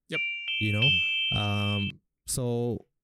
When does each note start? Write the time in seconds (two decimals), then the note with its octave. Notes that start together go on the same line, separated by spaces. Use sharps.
0.14 D7 F7
0.48 E7 G7
0.82 E7 G7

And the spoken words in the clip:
Yep. You know? Um, so